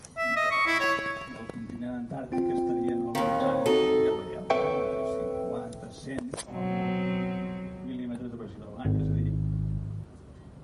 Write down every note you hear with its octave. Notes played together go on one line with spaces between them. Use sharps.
E5
D#5
C#6
E4
C#5
C4 F4 G5
D#2 D#3 C4 F5 G5
C4 C5 C#5
C4 D#4 F#4 A4
C4 A4 B4 C#5 E5 G5
B2 F#3 C4
G#1